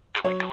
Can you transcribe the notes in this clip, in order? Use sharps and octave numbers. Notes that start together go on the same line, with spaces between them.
F#3 C#5